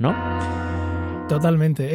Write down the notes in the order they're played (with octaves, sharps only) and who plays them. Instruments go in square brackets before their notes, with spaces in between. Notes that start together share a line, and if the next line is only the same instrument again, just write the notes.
[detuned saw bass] F2 [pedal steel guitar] B3 D#4 F4